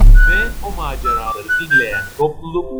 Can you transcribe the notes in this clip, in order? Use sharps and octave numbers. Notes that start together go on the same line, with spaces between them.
F#6
E6
D6
F#6
G6
F#6